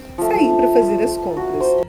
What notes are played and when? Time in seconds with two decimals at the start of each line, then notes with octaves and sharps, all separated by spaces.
0.18 F3 A3
1.37 F#4
1.60 C5